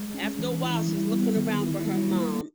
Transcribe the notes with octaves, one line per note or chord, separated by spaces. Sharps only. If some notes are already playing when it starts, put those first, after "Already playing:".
Already playing: G#3
C#4
E3
E4
G3
B3
D#3
E4
G3
A#3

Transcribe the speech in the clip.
after a while, she's looking around for her mom.